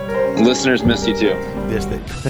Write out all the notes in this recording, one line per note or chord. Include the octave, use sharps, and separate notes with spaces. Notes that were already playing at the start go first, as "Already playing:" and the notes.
Already playing: G3 C#5
A#4
C5
C#4
G#4
G2 G4
G#4
G3
A#4
C4 A#4
G3